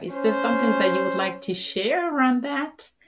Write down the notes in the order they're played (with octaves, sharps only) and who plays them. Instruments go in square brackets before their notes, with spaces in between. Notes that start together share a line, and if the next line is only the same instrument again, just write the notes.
[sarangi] C#4 [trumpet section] C5